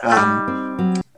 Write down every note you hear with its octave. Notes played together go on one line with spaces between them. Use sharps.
A3
G3 D#4
C4
F#3